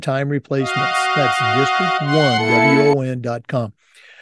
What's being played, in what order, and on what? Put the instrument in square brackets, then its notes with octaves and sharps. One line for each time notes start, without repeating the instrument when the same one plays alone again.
[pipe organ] F#4 D#5 F5
F#5 C6
[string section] A#3 A4 C#7 [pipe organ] E4